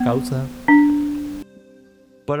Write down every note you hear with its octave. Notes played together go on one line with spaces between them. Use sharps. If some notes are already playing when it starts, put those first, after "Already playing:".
Already playing: B3
D4